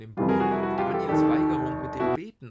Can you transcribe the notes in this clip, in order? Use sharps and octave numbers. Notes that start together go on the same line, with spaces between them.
F2 C3 E3 G3 F4
G#4 A#4
F#4 G#4
E4 F#4
E4 F#4
F4 G4
G4 A4
F1 D#2 D#3 G4 A4
B2 E4 F#4